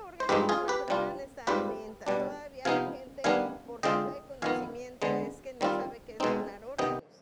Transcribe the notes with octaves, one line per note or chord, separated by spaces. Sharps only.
C5
G2 F3 G#3 C4 D#4 G4 B4
F4 G#4
G4 B4
C3 G3 D4 F4
G#2 G3 C4 F4 G4 B4
B2 G3 D4
C3 F3 B3 D#4 F5 G#5
D#3 G3 B3 D4 F5 G#5
D3 G#3 C4 F4 D#5 G5
F2 D#3 B3 F5 G#5
D3 G#3 B3
D#3 G3 C4 F4
B2 G#3 C4 D#4
C3 D#3 B3 D#5 G5